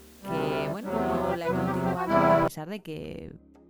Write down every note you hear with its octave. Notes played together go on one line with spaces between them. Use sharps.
D2 C3 G3
E2 C3 F#3 G3
A3
B3
A3
B3
G4
E2 C3 F#3 B4
G4
G4
F#4
E2 C3 G3 E4